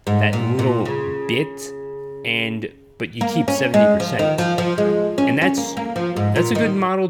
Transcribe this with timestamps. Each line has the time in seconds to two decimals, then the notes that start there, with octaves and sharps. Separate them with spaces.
0.07 G#2
0.33 A#2
0.59 A#2
0.85 C#3
3.21 A#3
3.48 C#4
3.74 G#3
4.00 F3
4.19 D#3
4.38 F3
4.58 F3
4.78 G#3
5.18 C#4
5.42 C#4
5.57 A#3
5.77 A#3
5.96 F3
6.16 G#2
6.36 A#2
6.55 D#3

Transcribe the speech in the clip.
that little bit and but you keep 70%. And that's that's a good model